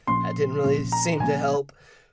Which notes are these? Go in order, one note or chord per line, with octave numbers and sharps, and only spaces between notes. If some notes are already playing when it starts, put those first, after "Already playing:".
A#2 F3 A#3 C#4 C6
A#2 F3 A#3 C#4
A#5
A#2 F3 A#3 C#4 G#5